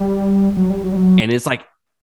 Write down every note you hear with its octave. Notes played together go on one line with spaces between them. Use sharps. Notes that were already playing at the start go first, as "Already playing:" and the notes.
Already playing: G3
F#3
G3
F#3
G3
F#3